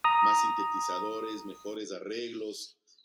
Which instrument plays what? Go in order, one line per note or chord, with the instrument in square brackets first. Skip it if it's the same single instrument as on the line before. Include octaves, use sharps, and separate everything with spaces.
[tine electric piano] A#5 D#6